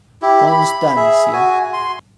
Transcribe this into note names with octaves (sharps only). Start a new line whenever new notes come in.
E4 G4
B5
G#4 E5
F#4 G#5
C6